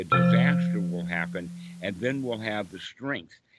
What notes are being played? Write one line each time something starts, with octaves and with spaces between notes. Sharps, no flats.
C3 F3